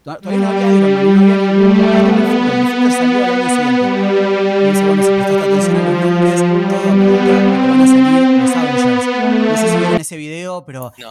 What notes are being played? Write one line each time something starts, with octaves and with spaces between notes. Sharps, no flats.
G3
G3
A3
B3
G3
G3
F3
G3
B3
C4
B3
B3
A3
F3